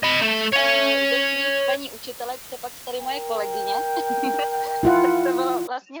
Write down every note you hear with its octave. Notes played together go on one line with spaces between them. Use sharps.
D#5 B5
A3 A4
C#5 G#5
A#4 G5
E4 F4 F#5